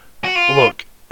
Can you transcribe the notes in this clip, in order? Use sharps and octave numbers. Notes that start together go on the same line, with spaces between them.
F#4
F4